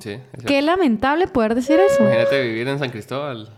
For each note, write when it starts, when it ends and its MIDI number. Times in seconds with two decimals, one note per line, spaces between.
1.68 2.38 73